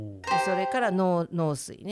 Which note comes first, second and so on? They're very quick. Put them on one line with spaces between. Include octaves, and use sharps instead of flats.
A#5 C5 G4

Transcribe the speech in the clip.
でそれから農農水ね。